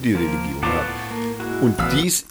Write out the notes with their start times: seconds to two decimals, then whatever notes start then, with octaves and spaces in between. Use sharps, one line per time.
0.15 F3 A#3 A#4
0.63 A2 B3 F4 F#5 A5 C#6 D6
1.11 A#3
1.40 G#3 E4 F#4
1.78 A1 E3 B3 F#4 B4 F5 E6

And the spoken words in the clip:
die Religion hat. Und dies